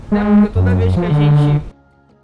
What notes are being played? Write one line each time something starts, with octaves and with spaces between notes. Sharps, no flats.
G#3
F#2
F3
D3